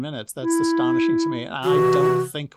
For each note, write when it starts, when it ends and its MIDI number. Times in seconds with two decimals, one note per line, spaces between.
0.44 1.46 64
1.64 2.23 48
1.64 2.23 52
1.64 2.19 66